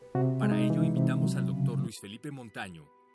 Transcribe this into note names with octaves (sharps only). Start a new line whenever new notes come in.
C3 F#4
G#3
D#4
E3
C3
F#3
C#3